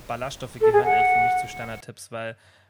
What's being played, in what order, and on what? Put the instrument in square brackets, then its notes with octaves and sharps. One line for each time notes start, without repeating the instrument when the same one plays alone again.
[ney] A4
G#4
F#5